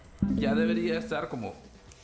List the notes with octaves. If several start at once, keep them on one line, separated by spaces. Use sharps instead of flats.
G3
C4
A3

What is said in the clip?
ya debería estar como